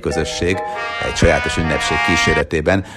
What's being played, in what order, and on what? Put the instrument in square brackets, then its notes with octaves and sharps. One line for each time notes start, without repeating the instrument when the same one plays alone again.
[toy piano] B4 D#5 G5
D#4
F#4 A#4 D#5 G#5
[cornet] A#3 [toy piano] G#4
[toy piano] C#5 F#5
[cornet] B3 [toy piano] C5
[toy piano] D#5 F#5 B5
[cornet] A#3 [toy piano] D#4
[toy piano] G4 C5 E5 G#5
D#4